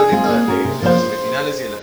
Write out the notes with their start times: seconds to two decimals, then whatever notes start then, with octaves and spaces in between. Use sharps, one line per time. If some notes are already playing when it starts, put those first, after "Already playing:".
Already playing: G#4
0.12 G#3 C4 F4
0.29 A#3
0.47 C#4 F#4 A#4
0.65 C3
0.82 F3 A#3 F4 C5